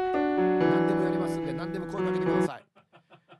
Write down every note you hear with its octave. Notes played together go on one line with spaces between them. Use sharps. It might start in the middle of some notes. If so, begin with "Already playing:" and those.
Already playing: F#4
D4
F#3
E3
F#3
E3
F#3